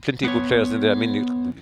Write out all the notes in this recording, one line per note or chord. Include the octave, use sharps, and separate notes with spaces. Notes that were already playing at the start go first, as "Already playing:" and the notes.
B3 C#5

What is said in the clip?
Plenty of good players in there. I mean. You,